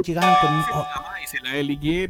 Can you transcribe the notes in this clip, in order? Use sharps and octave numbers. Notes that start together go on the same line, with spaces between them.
D5 F#5 G#5 D6